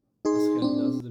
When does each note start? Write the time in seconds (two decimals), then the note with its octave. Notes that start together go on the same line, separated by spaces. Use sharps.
0.25 D#4 G#4 C6
0.62 C4 D4